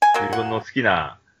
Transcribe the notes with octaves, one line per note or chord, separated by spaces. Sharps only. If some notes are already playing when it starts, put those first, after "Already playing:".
G#5
F#3 A#3
F#5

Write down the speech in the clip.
自分の好きな